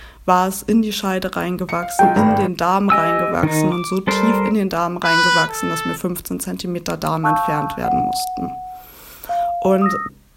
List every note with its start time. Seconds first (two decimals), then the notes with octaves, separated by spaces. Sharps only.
1.69 C#7
1.82 F5
1.99 F#3 G#3 F4 G5
2.16 G#1 G2 A#5
2.90 G4 D#5 G#5 E6
3.43 D#3 D#4
3.72 D6
4.07 G3 A4 A#4 C5 D5
5.04 B4
5.49 A4
7.23 F5 A5 C#6 E6 F#6 G6
7.84 F#5
9.29 F5
9.82 D#6 E6 A#6